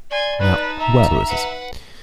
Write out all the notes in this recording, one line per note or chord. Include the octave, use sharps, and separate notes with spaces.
D5 G#5 C6
D#4 B4 A5
E5 A#5
B4 F#5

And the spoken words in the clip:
Ja, well. so ist es.